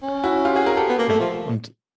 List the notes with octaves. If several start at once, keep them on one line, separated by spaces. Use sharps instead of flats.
C#4
E4 F#4
F4 G4
F#4 G#4
G#4 A#4
G4 A4
B3
A#3
A3
F3